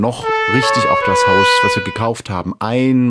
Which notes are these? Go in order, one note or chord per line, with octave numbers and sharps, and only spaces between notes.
A4
C#5
B4